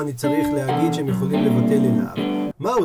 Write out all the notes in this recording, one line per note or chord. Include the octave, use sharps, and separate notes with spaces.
D4
E2 D3 D4 A4 A#4 F#5
F#2
A#2 D3 G3 A3 C4
D2 D3 G3 B3